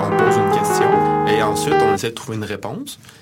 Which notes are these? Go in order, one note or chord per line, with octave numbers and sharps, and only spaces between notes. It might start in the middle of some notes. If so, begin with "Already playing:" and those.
Already playing: A1 G#2 E3
G4
F#4
G4
G#4
F#4
G4
D#2 D#3 G#3 G#4
G4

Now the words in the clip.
On pose une question et ensuite, on essaie de trouver une réponse.